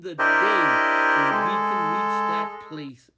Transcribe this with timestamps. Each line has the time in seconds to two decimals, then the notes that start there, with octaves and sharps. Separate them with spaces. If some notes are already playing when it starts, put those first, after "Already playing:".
0.19 D4 E4 G4 A#4 C5 D#5
1.31 G#3 A4